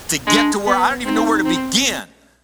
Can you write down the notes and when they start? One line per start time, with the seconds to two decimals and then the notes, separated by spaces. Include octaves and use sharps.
0.27 G#3 D4
0.66 B3
1.05 C4 D#4
1.45 C4